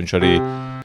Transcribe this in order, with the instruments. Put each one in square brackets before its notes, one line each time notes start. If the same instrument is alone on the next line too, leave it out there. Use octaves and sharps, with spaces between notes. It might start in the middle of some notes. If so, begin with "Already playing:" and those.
[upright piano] C3